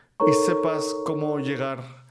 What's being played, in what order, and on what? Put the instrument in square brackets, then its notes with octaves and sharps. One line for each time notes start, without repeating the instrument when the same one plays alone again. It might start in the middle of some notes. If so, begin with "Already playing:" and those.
[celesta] D#4 A4 A#4 C#5 A#5 C#6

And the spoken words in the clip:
y sepas cómo llegar